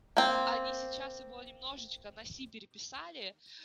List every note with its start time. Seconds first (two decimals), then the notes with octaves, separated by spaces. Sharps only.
0.17 A#3 C4